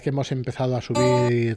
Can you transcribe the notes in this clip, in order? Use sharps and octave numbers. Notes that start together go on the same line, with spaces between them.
D4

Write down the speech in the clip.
que hemos empezado a subir